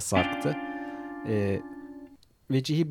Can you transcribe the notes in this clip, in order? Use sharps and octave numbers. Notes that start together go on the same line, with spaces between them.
C#4 D4 F4 D5 G5